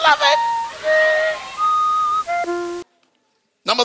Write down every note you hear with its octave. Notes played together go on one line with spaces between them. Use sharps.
A#5
D#5
D#6
F5
F4